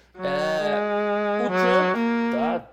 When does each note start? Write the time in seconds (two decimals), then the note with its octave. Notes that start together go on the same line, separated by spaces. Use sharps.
0.18 F#3
0.62 G#3
1.51 F#3
1.97 A#3